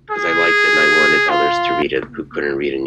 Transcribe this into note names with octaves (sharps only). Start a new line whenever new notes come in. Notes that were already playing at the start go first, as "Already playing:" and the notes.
G#4
F4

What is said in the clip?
because I liked it and I wanted others to read it who couldn't read in